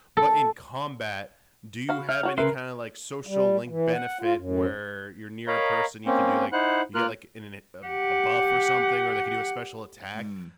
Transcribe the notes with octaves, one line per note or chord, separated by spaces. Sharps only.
A4
F#4 F5 B5
E5 F6
G3 F#4 C#5
C#3 A#4 B4 E5 C6
G3
E3
F#5
F4
F#2
A#4 C#5 D#5 F5 A#5 B5
A#3 C4 C#4
D#4 E4 C5 F#5 F#6
A#3 F4 A#4 F6 F#6
G4 F#5